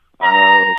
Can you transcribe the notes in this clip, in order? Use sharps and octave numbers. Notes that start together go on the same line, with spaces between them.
A#5